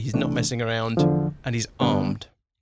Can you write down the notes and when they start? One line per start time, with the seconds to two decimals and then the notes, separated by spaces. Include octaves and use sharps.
0.14 C2 C3 E3 A3 D4
0.97 E2 D3 F3
1.81 G2 D3 G3 B3 D4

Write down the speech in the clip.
He's not messing around, and he's armed.